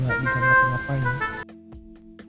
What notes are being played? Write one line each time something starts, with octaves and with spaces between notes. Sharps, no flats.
A#4
C5
C5
B4
A4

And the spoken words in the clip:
nggak bisa ngapa-ngapain.